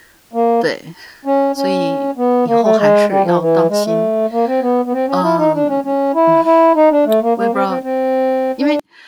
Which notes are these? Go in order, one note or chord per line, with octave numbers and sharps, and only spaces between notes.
A#3
C#4
C#4
B3
A#3
A3
G#3
G3
F3
E3
G#3
A3
A#3
C4
B3
B3
C4
C#4
E4
D#4
D4
C#4
C#4
E4
E4
D#4
D4
A3
A#3
A#3
C4
C4
C4
D4